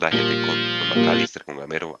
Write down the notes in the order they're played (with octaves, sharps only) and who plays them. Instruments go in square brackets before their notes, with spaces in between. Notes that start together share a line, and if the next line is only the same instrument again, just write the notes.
[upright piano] A#2 G3 A#3 [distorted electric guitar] F3
[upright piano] A#2 G3 A#3